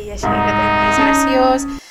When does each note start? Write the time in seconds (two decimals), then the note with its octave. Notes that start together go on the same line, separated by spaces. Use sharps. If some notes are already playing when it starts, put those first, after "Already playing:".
0.23 C2 G#2 D#4
0.98 C#4 A5 D#6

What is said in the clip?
i així, que té més graciós.